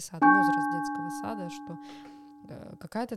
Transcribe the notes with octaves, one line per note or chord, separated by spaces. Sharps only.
D4 G#5 C#6 G6